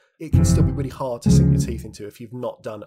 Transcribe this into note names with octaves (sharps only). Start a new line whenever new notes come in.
G1 F2 C3 E3
D2 C#3 F3 G#3